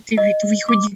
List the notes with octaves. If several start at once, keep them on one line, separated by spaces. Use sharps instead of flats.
D#5
D6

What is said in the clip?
ty, tu východní